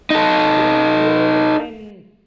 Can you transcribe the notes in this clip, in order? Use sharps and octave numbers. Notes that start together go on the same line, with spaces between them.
D#4 A4